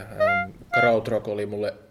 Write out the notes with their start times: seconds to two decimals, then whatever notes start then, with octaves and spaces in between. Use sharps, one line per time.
0.20 D#5
0.28 F5
0.73 F5